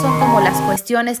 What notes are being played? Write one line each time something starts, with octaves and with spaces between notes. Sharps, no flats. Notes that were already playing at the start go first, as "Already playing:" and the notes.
Already playing: D#3 C#6
C6
C3 G#5
A#5
D#3 G#5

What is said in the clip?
son como las cuestiones